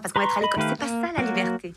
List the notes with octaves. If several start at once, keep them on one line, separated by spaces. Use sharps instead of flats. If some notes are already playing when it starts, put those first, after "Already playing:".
B4 A#5 C6 C#6
D#5 B5
D#3 A3 G4 B4 F5
A#3
F#3 A#3 F#4